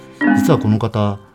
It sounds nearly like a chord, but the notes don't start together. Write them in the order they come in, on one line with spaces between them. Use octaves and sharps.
D4 B3 G#3 C4